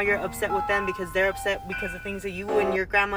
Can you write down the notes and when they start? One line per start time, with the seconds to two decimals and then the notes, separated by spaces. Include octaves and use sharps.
0.05 D#2
0.49 G#5 E6
0.68 C6 F#6
1.31 G5
1.72 F#6 G6 D7 E7
2.48 F#3 C4 D4 E4 F#4 G#4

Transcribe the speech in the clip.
you're upset with them because they're upset because of things that you and your grandma